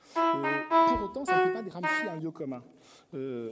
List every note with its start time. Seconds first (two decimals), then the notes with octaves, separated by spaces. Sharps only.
0.16 E4
0.44 D#4
0.71 E4
1.28 F#4
1.83 D#4